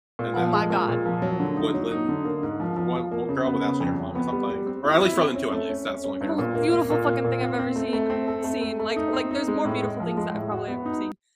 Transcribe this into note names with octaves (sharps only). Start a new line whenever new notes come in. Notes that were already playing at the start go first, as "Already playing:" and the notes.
A#2
F3
G#3
A#2
A#2
F3
F#3
D3
D#4
F#3
D#4
D3
A#3
G#2
F3
F3
F3
A#3
C#3
B3
C#3
F2
F2
B3
G3
G3
C4
E4
E4
C4
C#4
A3
C#4
C#4
C#4
G2
A#2
A#3
A#3
A#2
A#3
A#2
C4
C4
A3
A3
C4
A4
A3
A3
A3
D#4
C4
D#4
G#3
A2
G#3
F3
G#3
A2
F#4
B3
D#4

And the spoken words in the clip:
And oh my god! Woodland one, one girl with Ashley, her mom or something, or at least Frozen two. At least that's the only thing. I remember Most from beautiful Frozen. fucking thing I've ever seen. Seen like like there's more beautiful things that I've probably have seen,